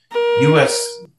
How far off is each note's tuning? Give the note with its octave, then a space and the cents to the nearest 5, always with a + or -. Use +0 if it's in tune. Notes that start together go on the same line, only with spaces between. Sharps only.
A#4 +25